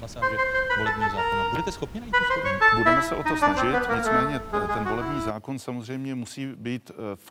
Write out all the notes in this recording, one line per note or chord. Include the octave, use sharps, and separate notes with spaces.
C5 C6
C5 C6
C5 C6
B4 B5
A4 A5
A4 A5
A#4 A#5
B4 B5
C5 C6
C#5 C#6
A4 A5
E4 E5
D#4 D#5
D4 D5
C4 C5
B3 B4
A#3 A#4
A3 A4
G#3 G#4
G#3 G#4
F#4
E4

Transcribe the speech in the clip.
pasáže volebního zákona. Budete schopni najít tu schodu? Budeme se o to snažit, nicméně eh, ten volební zákon samozřejmě musí být eh, v